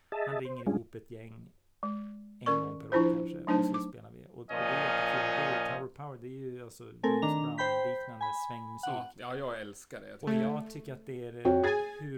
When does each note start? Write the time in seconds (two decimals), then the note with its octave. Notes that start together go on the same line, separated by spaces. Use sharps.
0.12 G#4 D#5 E5 A5
0.45 C5
0.66 G3 G#3 C#4 D4 F4 G#4
1.83 G#3
2.46 D#3 C#4 A#4 D5 C#6
2.92 F3 D4 E4 F4 C5
3.47 F#3 A3 D4 D#4 C5 A5
3.74 D6
4.51 A#2 F3 C#4 D#5
7.03 A3 C4 A4 A#4 G#5
7.22 D#3 D4 A#5 F7
7.58 C5 G5 B5 G6 B6
8.21 G#5 B5
8.83 F#5
10.27 A3
11.45 F2 F#4 C#5 G5
11.64 G#4 G#5 G#6 A6